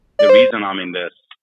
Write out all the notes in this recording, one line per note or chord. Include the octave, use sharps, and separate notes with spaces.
D5
C5